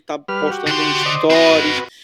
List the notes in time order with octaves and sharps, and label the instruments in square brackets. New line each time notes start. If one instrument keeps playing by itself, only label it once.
[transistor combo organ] G3 B4 F6
F#4 G4
[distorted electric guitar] D3 C6
[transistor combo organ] C5 D5 D#5
[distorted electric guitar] C4 D#5 [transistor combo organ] F#4 B4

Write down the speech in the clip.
está postando um stories,